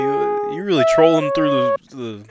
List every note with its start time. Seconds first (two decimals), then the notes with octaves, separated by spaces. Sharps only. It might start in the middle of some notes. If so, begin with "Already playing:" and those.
Already playing: G#4
0.78 E5
1.21 C#5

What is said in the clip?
You you're really trolling through the the,